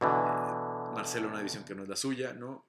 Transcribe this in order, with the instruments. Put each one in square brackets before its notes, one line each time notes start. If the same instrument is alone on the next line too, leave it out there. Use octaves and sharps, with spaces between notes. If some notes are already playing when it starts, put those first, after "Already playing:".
[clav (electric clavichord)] B2 D3 E3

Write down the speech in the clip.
eh, Marcelo una división que no es la suya, ¿no?